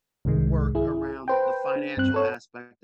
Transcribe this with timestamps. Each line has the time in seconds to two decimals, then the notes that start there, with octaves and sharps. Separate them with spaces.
0.25 C2 G#2 D#3 G#3
0.75 E4 G#4
1.28 B4 C5 G5
1.76 D4
1.97 G2 C4 F#6
2.14 A4 C#5